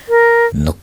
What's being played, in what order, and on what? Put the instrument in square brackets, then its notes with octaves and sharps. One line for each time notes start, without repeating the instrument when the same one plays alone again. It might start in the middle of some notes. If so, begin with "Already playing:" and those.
[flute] A#4